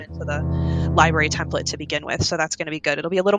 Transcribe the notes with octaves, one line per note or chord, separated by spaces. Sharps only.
E2 C3